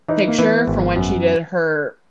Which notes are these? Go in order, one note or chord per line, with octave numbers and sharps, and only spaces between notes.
E3 D#4
A#3
E3 B3
G#1
F#2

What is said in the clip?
picture from when she did her